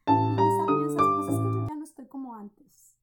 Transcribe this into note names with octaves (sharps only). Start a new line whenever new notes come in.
A1 A5
G3 A#5
D3 D#6
G2 D6
A1